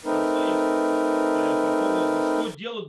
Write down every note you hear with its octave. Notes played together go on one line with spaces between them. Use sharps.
A3 C4 D#4 A#4 B4